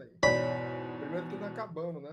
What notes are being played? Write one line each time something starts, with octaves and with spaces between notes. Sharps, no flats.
E2 G#2 B2 C#5 D5 B5